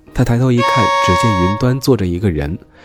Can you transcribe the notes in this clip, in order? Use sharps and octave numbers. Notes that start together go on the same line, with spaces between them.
C#5 A#5